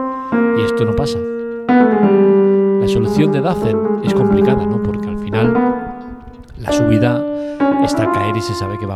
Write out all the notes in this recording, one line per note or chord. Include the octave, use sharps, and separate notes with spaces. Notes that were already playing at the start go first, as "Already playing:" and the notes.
Already playing: C4
A#3
B3
A3
G#3
G3
G#3
G3
G#3
G#3
A3
A3
G#3
G#3
G3
G#3
G3
G#3
A3
A#3
B3
D4
C#4
C#4
D4
E4
F4